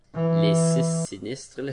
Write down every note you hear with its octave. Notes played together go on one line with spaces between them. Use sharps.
E3